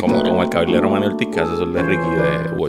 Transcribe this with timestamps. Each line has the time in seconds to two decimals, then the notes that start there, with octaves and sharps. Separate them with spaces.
0.06 A3 A#3 C4 D#4 F#4 B4
0.67 A3 A#3 D4 E4 F#4
1.33 G#4 A4
1.77 E3 C#4 F4 C5 C#5
2.03 E3 C5
2.18 E4 B4 D5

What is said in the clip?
como, como el caballero Manuel Ortiz, que es asesor de Ricky de Hugo